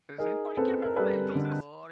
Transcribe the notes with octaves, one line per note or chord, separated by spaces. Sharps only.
D#4 G#4 A#4
C4 A4 B4
A#4
G3 A4 B4
D3